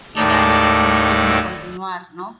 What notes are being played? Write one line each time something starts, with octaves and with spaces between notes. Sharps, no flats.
D#2 A2 D#4 A4 D5